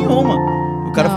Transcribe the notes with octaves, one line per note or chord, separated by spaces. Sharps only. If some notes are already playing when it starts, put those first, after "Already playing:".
Already playing: F2 D3 F3 C4
A#5
A5
A#5